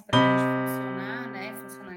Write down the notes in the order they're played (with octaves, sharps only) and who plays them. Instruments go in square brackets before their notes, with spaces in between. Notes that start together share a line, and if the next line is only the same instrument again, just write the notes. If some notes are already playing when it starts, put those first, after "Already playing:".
[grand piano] C3 D#5 B5 G7